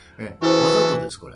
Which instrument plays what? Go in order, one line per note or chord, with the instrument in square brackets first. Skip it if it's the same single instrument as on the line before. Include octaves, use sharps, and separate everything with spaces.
[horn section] C#3 F#4 A4 [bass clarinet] E3 [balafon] E4 C5 [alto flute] B4